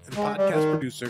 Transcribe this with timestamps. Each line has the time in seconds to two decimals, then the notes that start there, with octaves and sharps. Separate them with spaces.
0.16 G#3
0.38 G3
0.53 D#3